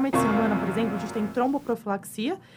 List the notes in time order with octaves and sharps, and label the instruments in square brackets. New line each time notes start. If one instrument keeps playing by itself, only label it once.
[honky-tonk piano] G#1 F#2 C3 A#3 F4 C#6